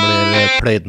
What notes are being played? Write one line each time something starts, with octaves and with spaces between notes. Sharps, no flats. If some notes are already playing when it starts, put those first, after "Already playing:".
Already playing: E4
C4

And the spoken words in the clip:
blir pløyd